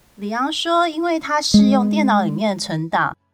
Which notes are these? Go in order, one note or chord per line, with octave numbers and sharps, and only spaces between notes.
G#3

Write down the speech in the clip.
李昂说，因为他是用电脑里面的存档。